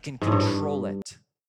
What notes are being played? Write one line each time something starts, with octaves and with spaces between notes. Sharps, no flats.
G#2
A2
G2